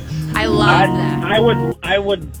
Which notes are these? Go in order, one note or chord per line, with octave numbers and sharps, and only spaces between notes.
D#3
A#3 D#4
F4
C#3 D#4 F#4
F#3 A#3
C#3
F#3 A#3
C#3 F#4 A#4